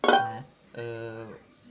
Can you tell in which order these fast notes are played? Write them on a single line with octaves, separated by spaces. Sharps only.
C#5 B4 G5